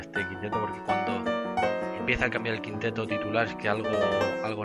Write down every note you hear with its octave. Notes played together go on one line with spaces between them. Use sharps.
F#3 F#6 A6
F#3
F#3 A#5 D6
F#3
F#3 D5 F#5
A#3
A#3 D5
F#3
F#5
F#3 C5 D#5
F#3
A#3
A2
F#3
D4
A2
A#3
D#3 D5
D#3
F#3
A3
A3 D5
D#5
F#3 D5
D5
C4 C5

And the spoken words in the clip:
este quinteto porque cuando empieza a cambiar el quinteto titular es que algo, algo